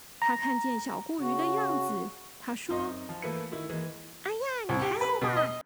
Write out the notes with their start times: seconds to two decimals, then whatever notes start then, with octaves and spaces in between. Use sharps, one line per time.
0.22 A#5
1.20 C#3 F#4
2.70 F#2 C4 D#4
3.09 F3
3.22 E3 A3 A#3 E4 B4 C#7
3.52 D#3 E4
3.70 E3 G#3 A#3
4.69 C2
4.82 G4
5.01 B4
5.21 B2
5.36 D#5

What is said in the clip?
它看见小顾鱼的样子，它说：“哎呀，你还好吧？